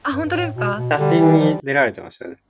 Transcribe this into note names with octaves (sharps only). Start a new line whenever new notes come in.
G2
G2
A2
B2
B2
D3 G3
E3
F3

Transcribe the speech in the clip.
あ本当ですか？写真に出られてましたよね。